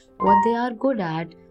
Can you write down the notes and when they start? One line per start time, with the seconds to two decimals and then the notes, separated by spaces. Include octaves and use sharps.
0.20 C6
0.26 A#5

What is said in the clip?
what they are good at